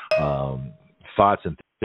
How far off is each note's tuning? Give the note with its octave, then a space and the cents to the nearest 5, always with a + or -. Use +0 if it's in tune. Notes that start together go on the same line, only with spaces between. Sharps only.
D#5 +15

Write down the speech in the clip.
um, thoughts and